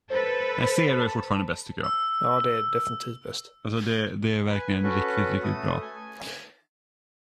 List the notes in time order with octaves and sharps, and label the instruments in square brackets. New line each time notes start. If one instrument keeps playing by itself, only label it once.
[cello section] A4 B4 [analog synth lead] C5
[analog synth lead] A5
[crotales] E6
[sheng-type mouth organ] B4 G#5
C#4 F#4 A4 B4
A3 A4 D#6
G#5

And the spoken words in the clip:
Nej, Zero är fortfarande bäst tycker jag. Ja, det är definitivt bäst. Alltså det, det är verkligen riktigt, riktigt bra.